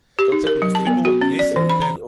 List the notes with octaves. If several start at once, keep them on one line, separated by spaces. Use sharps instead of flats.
G4
D#4
A#4
F#3
A5
B3
F#4
C#4
D5
E3
B5
A#5